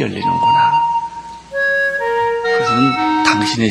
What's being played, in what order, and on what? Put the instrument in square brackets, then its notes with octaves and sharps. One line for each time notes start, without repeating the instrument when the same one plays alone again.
[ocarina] A#5
[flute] C#5
A#4
[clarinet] A#4 [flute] F#5
[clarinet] E6
D#4